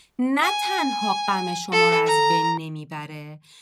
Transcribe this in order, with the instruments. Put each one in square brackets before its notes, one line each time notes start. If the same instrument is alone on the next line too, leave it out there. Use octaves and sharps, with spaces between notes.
[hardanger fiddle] G#5
A4
A#5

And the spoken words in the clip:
نه تنها غم شما رو از بین نمی‌بره